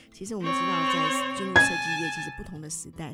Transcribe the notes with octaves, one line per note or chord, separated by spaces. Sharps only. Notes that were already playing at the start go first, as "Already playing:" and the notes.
C4 C#5
G#5 A5 G#6